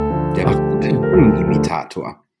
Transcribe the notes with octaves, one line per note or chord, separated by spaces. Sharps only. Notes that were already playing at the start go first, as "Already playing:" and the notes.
Already playing: D2 A4
D3 F3 A3
D2 G4
D3 F3 A3
A#4
D2 A4
D3 F3 A3